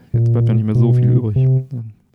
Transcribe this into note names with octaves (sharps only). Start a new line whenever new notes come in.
A#2
B2
C3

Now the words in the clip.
Jetzt bleibt ja nicht mehr so viel übrig. Dann